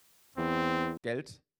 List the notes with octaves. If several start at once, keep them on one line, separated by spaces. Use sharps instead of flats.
E2 C4